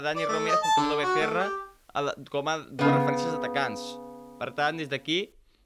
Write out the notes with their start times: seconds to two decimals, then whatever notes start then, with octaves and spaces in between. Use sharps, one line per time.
0.16 D5
0.28 A3
0.48 D#5
0.63 A5
0.77 D3
1.03 F#4
1.21 A3
1.39 G4
2.79 C#3 B3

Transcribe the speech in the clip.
Dani Romera i Juan Camilo Becerra a la, com a dues referències atacants. Per tant, des d'aquí,